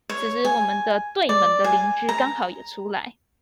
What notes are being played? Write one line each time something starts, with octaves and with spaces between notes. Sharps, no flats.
C#5
G#5
D5
G#5
A#5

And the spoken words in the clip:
此时，我们的对门的邻居刚好也出来，